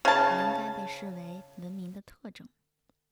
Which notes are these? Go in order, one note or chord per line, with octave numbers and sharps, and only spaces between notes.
C#3 A5